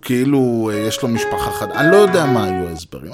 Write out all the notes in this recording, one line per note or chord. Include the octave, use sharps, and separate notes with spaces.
C#5
G#4
E4
F#4
B2
F#4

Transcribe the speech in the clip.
כאילו, אה, יש לו משפחה חד... אני לא יודע מה היו ההסברים,